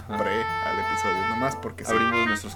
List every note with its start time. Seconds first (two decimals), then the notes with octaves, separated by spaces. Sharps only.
0.12 A4
1.90 G4
2.12 F4
2.26 D#4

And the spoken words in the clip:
Ajá. pre al episodio, nomás porque sí. Abrimos nuestros